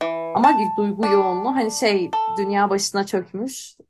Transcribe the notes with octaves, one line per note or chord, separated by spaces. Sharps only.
E3
A5
D4
A4